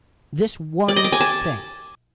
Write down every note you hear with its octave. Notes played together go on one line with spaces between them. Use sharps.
D5
D#5
D6
G#5
A5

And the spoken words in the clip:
this one thing?